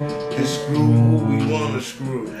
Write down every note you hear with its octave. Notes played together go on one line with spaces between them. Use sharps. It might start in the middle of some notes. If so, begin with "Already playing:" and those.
Already playing: D3
A#2
A2